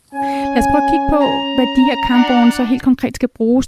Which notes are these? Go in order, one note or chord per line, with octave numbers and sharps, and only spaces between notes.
C#4 G#5
A#5
D4 F#5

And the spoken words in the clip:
Lad os prøve at kigge på, hvad de her kampvogne så helt konkret skal bruges